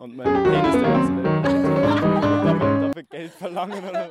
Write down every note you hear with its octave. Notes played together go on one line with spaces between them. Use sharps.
F#2 G#4
G4
D#3 F#3 F#4
F4
F#2 E4
B3
D#3 F#3 A#3
C4
F#2
D#3 F#3
F#2 C#4
D#3 F#3
C#4
G#2 D4
E3 G3 D#4
G#2 D4
E3 G3
G#2 C#4